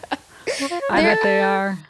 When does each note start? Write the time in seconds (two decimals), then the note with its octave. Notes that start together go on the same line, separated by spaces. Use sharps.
0.59 C#4
0.70 F4
0.81 C#5
0.92 F4
1.03 A4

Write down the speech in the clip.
I bet they are.